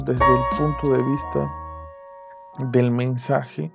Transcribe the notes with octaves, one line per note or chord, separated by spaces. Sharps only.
C#5 A#5